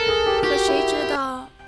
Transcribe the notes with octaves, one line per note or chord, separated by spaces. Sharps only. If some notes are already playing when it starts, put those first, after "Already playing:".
Already playing: A4 A#4
G#4
G4
F#4 G4
E4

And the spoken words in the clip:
可谁知道